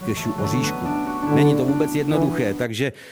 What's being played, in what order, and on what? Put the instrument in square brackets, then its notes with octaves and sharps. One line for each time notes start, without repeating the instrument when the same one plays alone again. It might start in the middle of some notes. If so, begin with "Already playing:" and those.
Already playing: [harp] F#3
A3
F#3
[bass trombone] D3 [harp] A3
[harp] B3
D4
F#4
[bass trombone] D3 [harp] D4 E4
[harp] D4
[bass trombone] E3 [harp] B3